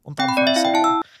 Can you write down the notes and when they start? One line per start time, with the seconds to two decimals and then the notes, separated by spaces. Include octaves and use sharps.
0.19 C4 G5
0.29 B5
0.37 C4 D5
0.47 E5
0.56 E4 F5
0.65 G5
0.74 E4 A5
0.84 E6